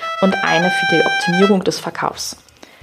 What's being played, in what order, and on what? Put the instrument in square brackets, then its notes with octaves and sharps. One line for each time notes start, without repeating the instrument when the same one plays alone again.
[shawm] E5
E5
G5
G#5
G5
G#5
G5
E5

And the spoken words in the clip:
und eine für die Optimierung des Verkaufs.